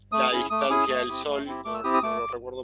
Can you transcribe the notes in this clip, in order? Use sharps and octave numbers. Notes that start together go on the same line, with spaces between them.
A3 D#6
C#4 E4 G#4
A3 D#6
D6
C#4 E4 G#4 D#6
A3
C4 E4 G4
A3
C4 E4 G4
A3 D6
E6
C4 E4 G4 D#6
D#6
A3 D6